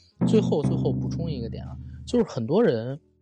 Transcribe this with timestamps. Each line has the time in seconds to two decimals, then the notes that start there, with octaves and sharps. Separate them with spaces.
0.21 B2 F3 A3
0.63 D#1 C3 G3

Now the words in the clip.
最后最后补充一个点啊，就是很多人，